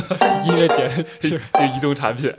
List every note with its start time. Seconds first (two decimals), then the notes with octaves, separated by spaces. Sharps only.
0.21 G3 G4 A#5
0.49 A#4
0.69 A#4 F5
1.55 G5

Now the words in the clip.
音乐节的这这个移动产品。